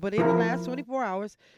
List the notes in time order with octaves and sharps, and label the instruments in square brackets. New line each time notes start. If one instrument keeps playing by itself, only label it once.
[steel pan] F3 E4 A#4